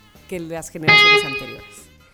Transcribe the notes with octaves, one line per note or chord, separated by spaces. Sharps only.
G#4